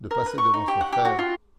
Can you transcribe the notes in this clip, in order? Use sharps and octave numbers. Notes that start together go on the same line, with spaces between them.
A#4
B4
C#6
D#4
G4
F#5
G4
F#4
F4